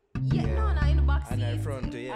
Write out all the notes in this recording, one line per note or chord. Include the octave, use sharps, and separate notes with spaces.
C3
D#2
C#2
C#2
G#1
D4